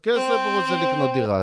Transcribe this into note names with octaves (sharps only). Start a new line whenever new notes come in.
C4